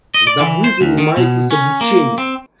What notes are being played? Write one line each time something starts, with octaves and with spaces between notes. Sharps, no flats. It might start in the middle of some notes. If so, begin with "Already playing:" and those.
D#5
D5
E3
C5
D2
D#3
B2
C#4
A#3
C4